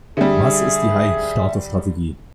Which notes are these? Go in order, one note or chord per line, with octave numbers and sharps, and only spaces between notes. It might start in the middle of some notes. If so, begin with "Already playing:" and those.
D3 G3 G#4 E5